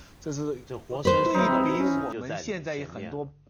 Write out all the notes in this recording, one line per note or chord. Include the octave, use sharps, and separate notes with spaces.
B4 C5
F#3 D#4 E4
C4
C#4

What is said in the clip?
这是这活生生的对比我们现在很多